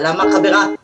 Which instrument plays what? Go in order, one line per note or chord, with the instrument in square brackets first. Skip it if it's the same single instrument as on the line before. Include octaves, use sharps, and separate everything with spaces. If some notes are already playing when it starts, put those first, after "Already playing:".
[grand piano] D#4 [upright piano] G#4